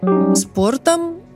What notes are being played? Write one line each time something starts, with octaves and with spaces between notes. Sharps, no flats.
F#3 G3 C#4 D#4 G4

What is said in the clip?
спортом